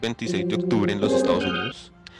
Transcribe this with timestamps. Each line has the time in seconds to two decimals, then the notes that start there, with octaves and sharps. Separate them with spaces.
0.26 F3 F#3
1.03 G3 A#3 C4 C#4 G#4 C5
1.41 F#5 D#6 F6 G6